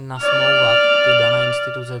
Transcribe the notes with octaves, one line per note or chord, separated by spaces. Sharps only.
D5 F6